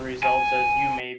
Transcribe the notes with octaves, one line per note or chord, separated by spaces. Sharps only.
G#5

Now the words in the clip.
results as you may